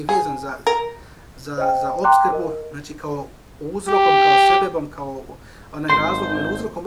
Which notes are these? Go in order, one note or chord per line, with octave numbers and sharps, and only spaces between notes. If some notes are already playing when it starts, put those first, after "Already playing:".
G#4
A#4
C5 D#5 G5
G5 A#5 C6 D6 F#6
A#4 D#5
G4
G#1 C5 C6